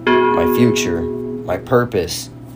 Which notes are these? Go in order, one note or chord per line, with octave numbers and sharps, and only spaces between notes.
B3 F#4 G#4